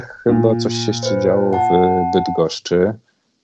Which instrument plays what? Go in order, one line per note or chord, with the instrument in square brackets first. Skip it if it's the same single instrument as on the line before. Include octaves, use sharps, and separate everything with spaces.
[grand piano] A#2
[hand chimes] B4 C5
F#5 A5